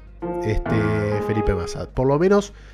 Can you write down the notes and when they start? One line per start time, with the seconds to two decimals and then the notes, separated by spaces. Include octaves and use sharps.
0.22 F3
0.66 E2
0.98 C5
1.12 G#3
1.34 G#4